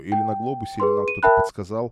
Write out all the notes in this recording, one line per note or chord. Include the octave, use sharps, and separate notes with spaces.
G5
G#4 B4 C6
D#7
A#4 E5 G5 A5 B5 F#6